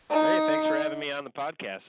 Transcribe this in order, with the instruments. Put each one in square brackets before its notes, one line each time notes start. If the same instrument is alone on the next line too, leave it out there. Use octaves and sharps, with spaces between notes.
[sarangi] D#4